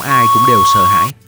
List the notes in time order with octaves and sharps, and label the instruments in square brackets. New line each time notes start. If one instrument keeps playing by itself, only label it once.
[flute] C#6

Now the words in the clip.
ai cũng đều sợ hãi,